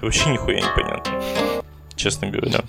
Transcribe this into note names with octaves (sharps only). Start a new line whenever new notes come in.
E4 C5
F#4 G#4 D5 E5 C6
G3 C4
G#3 A#3 D4